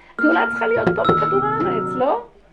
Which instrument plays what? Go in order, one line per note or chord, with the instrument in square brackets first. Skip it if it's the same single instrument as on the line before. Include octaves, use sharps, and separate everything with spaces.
[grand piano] A#3 [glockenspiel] F6
[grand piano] A#3
A#2
[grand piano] D#3 [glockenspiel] E6
[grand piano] C3
F#3